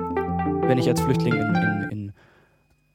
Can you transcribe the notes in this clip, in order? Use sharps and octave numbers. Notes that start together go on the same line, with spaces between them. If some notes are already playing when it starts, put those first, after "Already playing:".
Already playing: F2 A4
F2
G4
F2
G4
D3
E3 G4
E3
E2 A4
E3
D3 F5
F3
G5
D3